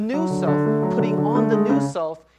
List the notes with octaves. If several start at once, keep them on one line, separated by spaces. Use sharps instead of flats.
F#3
D3
D3
A3
F#3
D3
D3
A3
G#3
C#3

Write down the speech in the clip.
new self, putting on the new self